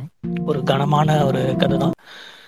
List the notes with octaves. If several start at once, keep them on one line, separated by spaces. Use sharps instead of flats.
F3 A#3 F4
D#3
D#3 F#3 F#4
G3
G3
C3
F4
F#3 A#3 F#4
D#3
E4
F3 G3 F4
C3 E3 E4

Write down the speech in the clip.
ஒரு கனமான ஒரு கதை தான்